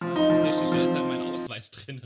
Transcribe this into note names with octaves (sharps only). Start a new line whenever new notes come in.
F3
D#4
F3
F3
C4
F3